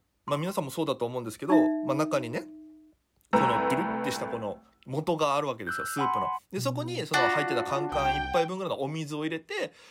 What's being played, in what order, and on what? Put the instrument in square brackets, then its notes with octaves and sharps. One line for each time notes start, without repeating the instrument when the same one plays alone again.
[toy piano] C6
D#4 E5
[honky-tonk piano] C2 A3 B4 A#5 E6
[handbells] E6 F#6 G6
F#5 G#5 B5 C6
[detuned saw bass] B2
[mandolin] D4 F#4 [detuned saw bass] F4
[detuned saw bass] C2 [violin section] G5